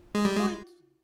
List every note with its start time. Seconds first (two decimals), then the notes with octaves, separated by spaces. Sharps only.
0.15 G#3
0.25 G3
0.36 G#3